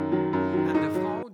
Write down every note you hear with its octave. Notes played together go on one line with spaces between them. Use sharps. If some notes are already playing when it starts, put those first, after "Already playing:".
Already playing: F#2 D#3 F#3
D#3 F#3
F#2
D#3 F#3
G#2 D#4
F#3